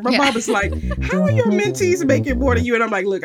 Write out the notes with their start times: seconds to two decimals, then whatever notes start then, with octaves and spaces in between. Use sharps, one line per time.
0.62 D#2
0.83 B1
0.97 C2
1.12 F#3
1.28 A2
1.45 G#3
1.65 C3
1.80 G#2
1.94 C#3
2.08 A2
2.29 B1
2.48 F2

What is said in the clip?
My yeah. mom was like, "How are your mentees making more than you?" And I'm like, "Look,